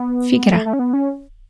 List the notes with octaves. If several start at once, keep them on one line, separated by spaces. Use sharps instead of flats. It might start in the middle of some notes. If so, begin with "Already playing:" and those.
Already playing: B3
A3
A3
C#4
B3
C#4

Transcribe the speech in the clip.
в игра.